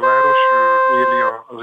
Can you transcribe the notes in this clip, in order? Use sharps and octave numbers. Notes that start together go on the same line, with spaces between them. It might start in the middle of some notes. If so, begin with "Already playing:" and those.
C5